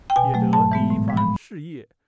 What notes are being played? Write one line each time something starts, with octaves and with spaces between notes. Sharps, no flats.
G5
B2 G#5
F#3 A3
G#2 A5
E3 G#3 B3
A2
F3 G#3
B5